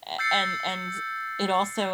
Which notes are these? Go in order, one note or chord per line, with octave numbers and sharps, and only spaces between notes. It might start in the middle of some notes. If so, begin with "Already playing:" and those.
E6 G6 A6 C7 C#7